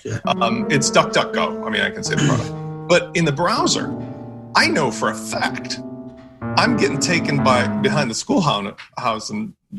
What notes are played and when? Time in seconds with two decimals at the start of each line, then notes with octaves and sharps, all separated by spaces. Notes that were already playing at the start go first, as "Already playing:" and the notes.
0.25 F#3
0.37 G#3
0.49 A3
0.61 A#3
0.73 A3
0.86 A3
1.33 A3
2.06 D#3
2.42 D#3
3.57 D3
3.65 C#3
3.73 C3
3.81 B2
3.88 A#2
4.60 A2
5.33 B2
5.45 C3
6.42 A#2
6.54 B2
6.66 D3
6.78 C#3
6.90 C3
7.03 B2
7.14 A2
7.27 G#2
7.38 A2
7.51 G#2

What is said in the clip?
Yeah. Um, it's DuckDuckGo. I mean, I can say the product. But in the browser, I know for a fact I'm getting taken by behind the schoolhouse and